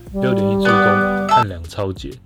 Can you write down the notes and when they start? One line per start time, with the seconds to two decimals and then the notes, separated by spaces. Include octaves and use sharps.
0.12 G3
0.65 B3 D6
1.29 A4 E5